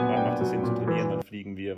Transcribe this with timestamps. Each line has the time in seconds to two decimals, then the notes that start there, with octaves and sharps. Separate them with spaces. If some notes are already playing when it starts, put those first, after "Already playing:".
Already playing: A#2 F#3 B3 G#5
0.17 D4 G5
0.41 F#3
0.63 A#2
0.87 E3